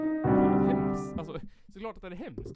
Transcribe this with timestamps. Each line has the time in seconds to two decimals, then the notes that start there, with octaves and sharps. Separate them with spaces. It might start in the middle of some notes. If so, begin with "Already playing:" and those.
Already playing: D#4
0.24 D2 C3 G3 F#4
0.45 G4
0.67 G4